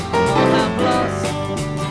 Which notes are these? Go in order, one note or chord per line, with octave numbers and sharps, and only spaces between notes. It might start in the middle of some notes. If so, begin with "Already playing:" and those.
A2 A#4 A#5
E3 G3 C4 D#4 A4 A5
A2
E3 G3 C4 D#4
D2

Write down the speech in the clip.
or have lost,